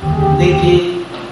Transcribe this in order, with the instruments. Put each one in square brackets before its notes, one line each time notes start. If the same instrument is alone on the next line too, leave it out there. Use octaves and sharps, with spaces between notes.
[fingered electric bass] F1 D#2 D3 G3 [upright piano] G4
[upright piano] G#4
G4
G4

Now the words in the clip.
de que